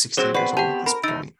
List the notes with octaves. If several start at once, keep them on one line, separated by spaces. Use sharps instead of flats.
F#3 C4 F#4 G#4 C5 E7
B2 C4 F#4 B4 D5 C7
G4 F#5 A5
A#4 B5
E2 D#4 E6 A6 D7